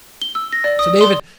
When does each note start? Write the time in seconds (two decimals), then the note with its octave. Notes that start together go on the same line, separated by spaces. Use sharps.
0.22 G7
0.35 E6
0.53 A#6
0.64 D5
0.79 D#6
1.01 C6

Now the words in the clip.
So David